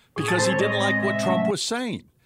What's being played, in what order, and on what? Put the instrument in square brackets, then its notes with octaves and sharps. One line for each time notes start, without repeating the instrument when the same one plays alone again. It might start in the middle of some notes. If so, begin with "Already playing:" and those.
[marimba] A2 [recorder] G#4
[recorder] A4
[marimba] G#3 C4 [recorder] C5
[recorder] C#5
[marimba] A2 [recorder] D#5
[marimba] G#3 C4 [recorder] D#5
[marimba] C3 [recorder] E5
[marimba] F#3 A3 C#4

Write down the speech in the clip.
because he didn't like what Trump was saying.